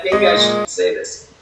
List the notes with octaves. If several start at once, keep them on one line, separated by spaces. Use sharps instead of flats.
G#3 D#5
A#2